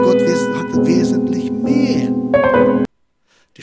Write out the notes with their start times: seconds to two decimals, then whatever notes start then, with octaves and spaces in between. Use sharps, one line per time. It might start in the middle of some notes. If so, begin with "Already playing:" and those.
Already playing: B2 G#3 C4 B4
0.73 B2 G#3 C4
1.64 B2 G#3 C4
2.34 C#5
2.44 C5
2.53 B2 G#3 C4 B4